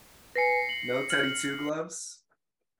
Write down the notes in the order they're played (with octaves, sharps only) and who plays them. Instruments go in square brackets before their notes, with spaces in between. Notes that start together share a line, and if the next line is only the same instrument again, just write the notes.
[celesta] B4 G#5 [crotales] A#6 C7 C#7
[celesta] F#7
[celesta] F6 [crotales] F#7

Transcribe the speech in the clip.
no Teddy Two Gloves